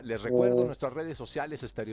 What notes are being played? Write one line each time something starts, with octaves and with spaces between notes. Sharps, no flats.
B2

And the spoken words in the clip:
Les recuerdo nuestras redes sociales